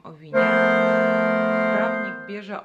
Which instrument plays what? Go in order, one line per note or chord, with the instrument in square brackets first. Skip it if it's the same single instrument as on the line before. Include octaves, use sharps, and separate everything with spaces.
[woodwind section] F3 A3 B3 A#4 C5